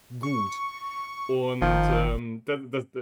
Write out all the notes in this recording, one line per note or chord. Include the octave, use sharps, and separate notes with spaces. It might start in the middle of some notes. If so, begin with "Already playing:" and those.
C#6
G1 D#3 F3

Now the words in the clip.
gut. Und ähm, das, das,